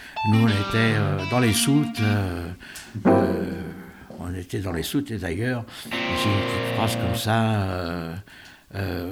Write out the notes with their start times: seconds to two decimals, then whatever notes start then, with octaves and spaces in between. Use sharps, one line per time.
0.17 A5
0.34 C4
0.48 G3
0.87 D2
1.20 E4
1.42 A#3
1.97 A#3
3.05 F#3 G3 A#3 C4 E4 G4
5.93 A#2 C4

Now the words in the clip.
Nous on était dans les soutes on était dans les soutes, et d'ailleurs, j'ai une petite phrase comme ça euh, euh,